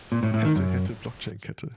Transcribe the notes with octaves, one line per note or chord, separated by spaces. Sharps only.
A#2
A2
A2
D#3
F#2